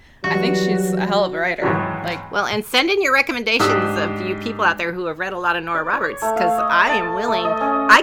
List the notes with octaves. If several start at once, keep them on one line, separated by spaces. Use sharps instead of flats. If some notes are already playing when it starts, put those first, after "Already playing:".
E3 F#3 G3 F#4
G#2 D#3 E3 F#3
G#2 D4 G4 D#6 E6 F#6
D5
C#5
A3
F5
D#5
A5
A3
D#5
C#4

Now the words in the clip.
I think she's a hell of a writer. Like, Well, and send in your recommendations of you people out there who have read a lot of Nora Roberts because I am willing. I